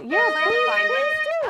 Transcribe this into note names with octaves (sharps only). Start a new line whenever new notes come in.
D#5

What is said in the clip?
Yeah, I plan please- to find please it. do.